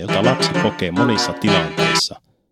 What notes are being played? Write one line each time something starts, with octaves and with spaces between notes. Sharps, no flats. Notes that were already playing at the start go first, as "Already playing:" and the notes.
E3 G3
D3 F3
E3 G3
D3 F3
C#3
A#2
E3 G3
E3 G3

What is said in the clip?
jota lapsi kokee monissa tilanteissa.